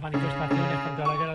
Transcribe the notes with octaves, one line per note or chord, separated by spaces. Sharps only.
C#3
C#3
C#6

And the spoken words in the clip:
manifestaciones contra la guerra